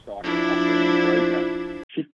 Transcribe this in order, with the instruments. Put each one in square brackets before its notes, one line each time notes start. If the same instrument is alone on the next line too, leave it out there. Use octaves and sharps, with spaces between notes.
[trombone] F3 [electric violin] D4 E4